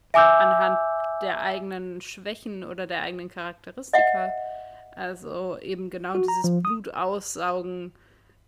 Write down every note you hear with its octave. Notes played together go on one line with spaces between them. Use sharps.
E5 G#5 D6 E6 G6
D#5 E5 F#5
F#4
A#5
F3
D#6